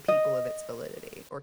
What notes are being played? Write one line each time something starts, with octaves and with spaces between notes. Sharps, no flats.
D#5